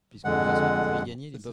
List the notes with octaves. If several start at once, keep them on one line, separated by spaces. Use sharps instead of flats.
F2 D3 G#3 F#5